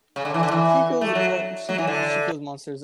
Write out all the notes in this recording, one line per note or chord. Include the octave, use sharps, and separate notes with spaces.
C#3
D3
E3
D3
E3
A3
F#3
F#3
E3
D3